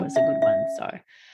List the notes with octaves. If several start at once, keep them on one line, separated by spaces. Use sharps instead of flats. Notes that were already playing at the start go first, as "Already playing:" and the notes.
Already playing: C#4
E5
E5